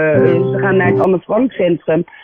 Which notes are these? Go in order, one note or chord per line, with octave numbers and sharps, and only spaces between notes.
C3 G3 C4
C3 G3 D4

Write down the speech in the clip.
Uh, ze gaan naar het Anne Frank Centrum.